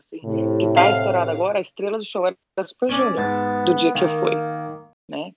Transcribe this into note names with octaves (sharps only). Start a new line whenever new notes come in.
A2 C3
F5
C#4 D4
G#2 B3 A5
D#3 A#3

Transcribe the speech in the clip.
assim, que tá estourada agora, a estrela do show era a Super Junior, do dia que eu fui, né?